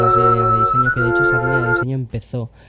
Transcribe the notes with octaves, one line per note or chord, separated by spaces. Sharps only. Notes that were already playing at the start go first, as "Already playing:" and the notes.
Already playing: F#4 A#4 C#5 E6
F#6
F4 A4 C5 F6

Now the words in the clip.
las líneas de diseño, que de hecho esa línea de diseño empezó